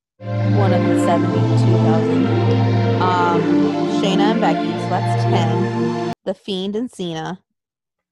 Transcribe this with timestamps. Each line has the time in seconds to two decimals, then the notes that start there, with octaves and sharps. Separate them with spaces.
0.18 A2 G3 D4 F4 C5
1.06 A#2 A3 C4 E4 A4
1.95 A2 G3 C4 F4 A#4
2.83 E3 G3 D4 F4 A4
3.72 F3 A3 D4 F4
4.17 F5
4.61 A#2 G3 A#3 F4 A5
5.50 E3 A#3 F4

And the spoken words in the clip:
one of the seventy-two thousand. Um, Shayna and Becky, so that's ten. The Fiend and Cena,